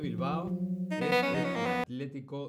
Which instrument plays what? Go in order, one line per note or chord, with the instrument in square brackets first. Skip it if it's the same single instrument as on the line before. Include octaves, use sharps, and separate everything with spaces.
[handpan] F3
F3
F3
F#3
[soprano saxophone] D#4
B3
B3
C#4
[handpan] F3 [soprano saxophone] D#4
[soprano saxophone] C#4
A#3
B3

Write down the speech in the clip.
Bilbao, es el Atlético